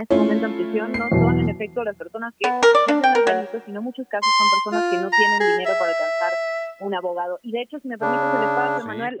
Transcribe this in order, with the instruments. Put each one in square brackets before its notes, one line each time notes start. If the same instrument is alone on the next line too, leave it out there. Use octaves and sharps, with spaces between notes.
[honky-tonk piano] A3 E4 F4 [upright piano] C#4
[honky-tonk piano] C7
[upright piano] E2 B2 F#3
[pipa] B3
A#4
D5
D4
G5
A#4
F#3
[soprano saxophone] C6
F4
A#5
G#4
E5
[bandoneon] C#3 D4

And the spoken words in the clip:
este momento en prisión no son, en efecto, las personas que ejercen los delitos, sino muchos casos son personas que no tienen dinero para alcanzar un abogado. Y de hecho, si me permites el espacio, Manuel,